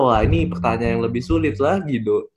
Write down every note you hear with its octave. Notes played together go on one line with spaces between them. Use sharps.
G#2
G2
F#2
F2
F#2
G2